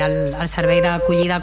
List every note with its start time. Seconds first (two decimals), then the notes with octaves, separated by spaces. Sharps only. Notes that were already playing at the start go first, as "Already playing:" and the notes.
Already playing: C#5
0.59 C5
0.98 C5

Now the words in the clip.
el, el servei d'acollida,